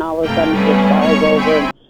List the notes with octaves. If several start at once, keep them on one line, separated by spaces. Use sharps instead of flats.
G2 C3 A3 A#3 G5
G3 A3 B3 C#4 E4 G#4
G1 C#5 C#6
C4 E4 G5 G#5 B5